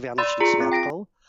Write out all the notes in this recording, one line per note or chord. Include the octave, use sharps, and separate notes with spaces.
D5 B5 C6 E6 A6
F4 G#4 A#5
C4
G5 A#6 D7